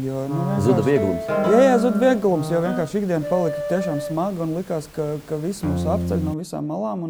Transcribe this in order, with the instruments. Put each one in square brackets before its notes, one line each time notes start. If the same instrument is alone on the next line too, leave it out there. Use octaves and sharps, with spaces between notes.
[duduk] C#3
[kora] A3
[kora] D#3 G#3 C4 [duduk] G3
[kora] C#4 E4
[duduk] D#3
[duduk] B3 [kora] D#4
[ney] D5
[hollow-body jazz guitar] F2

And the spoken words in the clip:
Jo, nu, zuda vieglums. Jā, jā, zuda vieglums, jo vienkārši ikdiena palika tiešām smaga un likās, ka, ka visi mūs apceļ no visām malām.